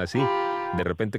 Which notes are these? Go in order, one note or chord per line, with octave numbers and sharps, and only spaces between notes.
F4 G4 A#5 B5